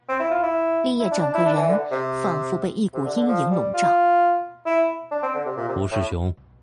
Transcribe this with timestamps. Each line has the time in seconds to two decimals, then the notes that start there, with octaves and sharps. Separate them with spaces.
0.09 C4
0.20 E4
0.31 F4
0.43 E4
1.00 E4
1.11 D4
1.23 D4
1.34 E4
1.46 D4
1.57 E3
1.69 D3
1.91 C3
2.94 C3
3.05 D3
3.17 D3
3.29 F3
3.51 G3
3.74 F4
4.66 E4
5.11 D4
5.23 C4
5.34 D3
5.46 C3
5.57 A#2
5.68 C3
5.91 A2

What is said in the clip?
立业整个人仿佛被一股阴影笼罩。吴世雄、